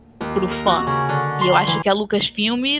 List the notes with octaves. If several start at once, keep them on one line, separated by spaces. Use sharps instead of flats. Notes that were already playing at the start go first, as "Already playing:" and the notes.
D#2
A#4
F#4
C#3
D3
C6
E3